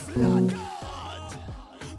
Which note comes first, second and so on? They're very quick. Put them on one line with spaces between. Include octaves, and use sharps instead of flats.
B2 A#3 F#3